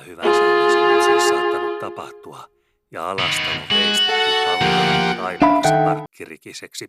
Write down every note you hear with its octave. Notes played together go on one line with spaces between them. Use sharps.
F4 G#4
D#3 B3
G#3 F#4
A4 F#5
D2 F3 A#3 G4
D4 E5 F5 B5
D#3 A4 E5 F#5 G5